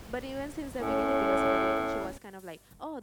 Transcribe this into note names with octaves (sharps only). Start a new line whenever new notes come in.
A2 C#4